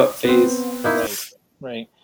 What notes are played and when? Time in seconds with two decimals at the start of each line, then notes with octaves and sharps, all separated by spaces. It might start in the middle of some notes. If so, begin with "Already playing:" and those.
0.24 B3 C4
0.84 A#3 D#4 E4